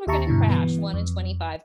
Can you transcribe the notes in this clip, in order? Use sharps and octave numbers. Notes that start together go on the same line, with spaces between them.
D#2 G4 E5 A5 A#5 C#6
G2 B2 D3 E4
E3 B3
F2